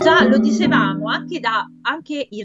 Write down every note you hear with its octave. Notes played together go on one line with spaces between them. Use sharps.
F4 F#4 D#5 E5
G#3 A3 B3 G4 D5
E3 B3 D4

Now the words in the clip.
già lo dicevamo, anche, da, anche il